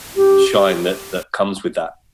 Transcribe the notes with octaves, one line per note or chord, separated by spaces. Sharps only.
G4